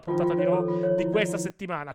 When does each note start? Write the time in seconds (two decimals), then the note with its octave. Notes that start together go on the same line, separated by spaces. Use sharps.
0.07 D#3 F3 F4
0.24 F4
0.39 C#5
0.53 A4
0.68 F4
0.83 C#5
0.98 E4
1.14 D5
1.29 E4